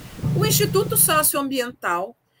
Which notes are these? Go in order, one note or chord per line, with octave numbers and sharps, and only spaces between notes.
B2 D3 F3